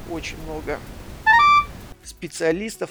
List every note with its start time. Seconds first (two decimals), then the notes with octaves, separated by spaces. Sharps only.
1.27 A5
1.33 A#5
1.39 D6